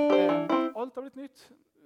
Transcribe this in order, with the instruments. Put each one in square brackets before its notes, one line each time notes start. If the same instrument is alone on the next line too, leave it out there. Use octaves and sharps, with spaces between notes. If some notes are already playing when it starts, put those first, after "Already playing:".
Already playing: [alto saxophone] D4
[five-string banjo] G4 C5
E3
C4 E4